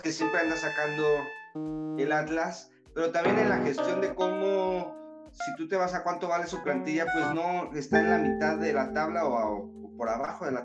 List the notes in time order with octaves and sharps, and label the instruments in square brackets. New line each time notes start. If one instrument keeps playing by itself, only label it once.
[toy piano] D#4 A4 [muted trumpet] A5
[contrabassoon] D#3
[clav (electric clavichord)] B1 E2 G2 B2 D#3 G#3
C3 D4 D#4
D#4
F5
B4 G#5
F#3
[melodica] F#5
[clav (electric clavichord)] C2 D4 F4
[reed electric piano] E2 A3 G4 A4 G5 A6